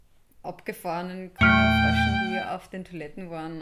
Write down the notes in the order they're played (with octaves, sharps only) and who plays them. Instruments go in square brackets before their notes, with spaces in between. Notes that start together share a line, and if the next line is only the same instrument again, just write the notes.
[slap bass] E2 A#2 [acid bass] A3 [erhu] G5 [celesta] F6 C#7